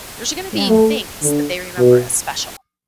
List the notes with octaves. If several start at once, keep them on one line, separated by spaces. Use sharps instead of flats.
A3
D3
B2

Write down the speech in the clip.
there's going to be Yeah. things that they remember as special.